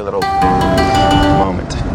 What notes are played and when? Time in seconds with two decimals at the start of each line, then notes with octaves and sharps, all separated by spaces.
0.22 G4
0.42 F#2
0.61 E4
0.78 G4
0.95 D4
1.11 D4
1.23 G4